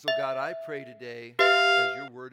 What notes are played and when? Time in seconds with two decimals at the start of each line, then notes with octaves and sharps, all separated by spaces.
0.08 E5
1.39 G4 B4 E5 F5